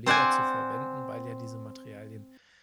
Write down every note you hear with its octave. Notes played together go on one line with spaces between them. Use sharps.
C4 C5 D5 F#5 G#5